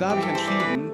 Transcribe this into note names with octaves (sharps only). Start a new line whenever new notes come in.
E3 G4
A4
C5
D5
B4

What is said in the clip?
da habe ich entschieden,